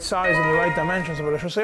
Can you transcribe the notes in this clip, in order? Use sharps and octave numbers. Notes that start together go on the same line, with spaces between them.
D#5
B5
A#4
F5
A#4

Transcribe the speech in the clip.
size and the right dimensions of a Rishus